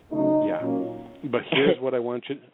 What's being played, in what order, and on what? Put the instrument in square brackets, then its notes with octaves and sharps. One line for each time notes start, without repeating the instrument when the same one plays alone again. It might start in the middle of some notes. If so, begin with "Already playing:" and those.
[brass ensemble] C#3 F#3 A3 D#4
A#2 F#3 A#3 C#4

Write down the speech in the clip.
Yeah. But here's what I want you